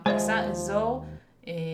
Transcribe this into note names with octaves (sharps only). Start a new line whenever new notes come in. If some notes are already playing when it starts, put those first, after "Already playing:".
D#2 F3 G#3 C5 D5 E5 G#5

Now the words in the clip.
הוא עשה אזור